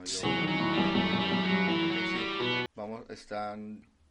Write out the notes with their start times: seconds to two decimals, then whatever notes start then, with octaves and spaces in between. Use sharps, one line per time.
0.23 E2 F#3
0.41 D#3
0.47 F#3
0.60 A2
0.72 G3
0.78 F#2
0.95 F#2 A3
1.13 F#2
1.19 G3
1.32 F#2
1.43 F#3
1.49 G2
1.67 A2 E3
1.91 F#3
2.15 G3
2.40 B2 B3